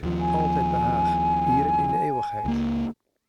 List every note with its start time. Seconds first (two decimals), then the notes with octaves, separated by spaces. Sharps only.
0.03 D#2 F3
0.20 G#5
2.45 C#2 A#3